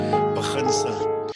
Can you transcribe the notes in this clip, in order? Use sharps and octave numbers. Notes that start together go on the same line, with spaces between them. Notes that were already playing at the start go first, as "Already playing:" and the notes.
Already playing: G#2 D#3 F#3 A#3 D#4 G#4
G#4
A4
G#4
A4
A4